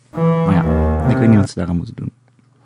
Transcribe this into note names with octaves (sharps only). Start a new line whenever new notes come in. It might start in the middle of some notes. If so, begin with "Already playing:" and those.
E3
D#2
C3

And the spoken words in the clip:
Maar ja, ik weet niet wat ze daaraan moeten doen.